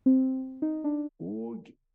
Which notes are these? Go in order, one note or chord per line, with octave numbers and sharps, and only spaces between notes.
C4
D#4
D4